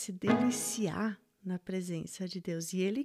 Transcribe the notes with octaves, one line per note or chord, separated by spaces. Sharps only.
A2 C3 D#3 A3 B3 G#4